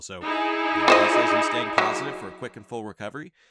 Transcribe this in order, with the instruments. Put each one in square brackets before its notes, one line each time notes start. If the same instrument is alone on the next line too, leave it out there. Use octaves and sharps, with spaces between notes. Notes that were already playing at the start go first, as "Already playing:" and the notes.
[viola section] D#4 E4 G#4
[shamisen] F4 C5 D#5
F#3